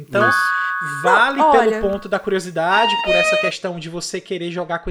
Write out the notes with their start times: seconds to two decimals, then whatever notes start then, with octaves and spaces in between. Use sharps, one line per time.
0.20 C#6 D#6 F#6 G#6
2.72 A#5
3.06 D#5